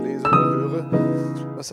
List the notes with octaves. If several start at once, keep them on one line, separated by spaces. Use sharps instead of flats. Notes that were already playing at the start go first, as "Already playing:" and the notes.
Already playing: F#3 A#3 D#4 G#4
E6
C#3 E3 B3 D#4 D#6
C#3 E3 B3 D#4